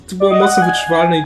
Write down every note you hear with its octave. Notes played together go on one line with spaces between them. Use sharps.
D5
D#5
F#5
F#5
G#5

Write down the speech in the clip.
to było mocno wyczuwalne i